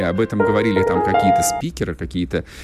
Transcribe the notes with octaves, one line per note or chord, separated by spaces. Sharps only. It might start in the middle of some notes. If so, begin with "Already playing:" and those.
Already playing: C5
A#4
A#4
A#4
G#4
F5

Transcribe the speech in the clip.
об этом говорили там какие-то спикеры, какие-то